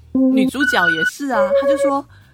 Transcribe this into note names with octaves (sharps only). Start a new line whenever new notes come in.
C4
F#6
C#5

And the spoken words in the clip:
女主角也是啊，他就说